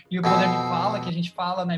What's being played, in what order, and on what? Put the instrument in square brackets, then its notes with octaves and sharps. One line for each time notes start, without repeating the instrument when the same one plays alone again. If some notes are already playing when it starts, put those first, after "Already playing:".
[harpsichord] F2 B2 C4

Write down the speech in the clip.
E o poder de fala que a gente fala, né?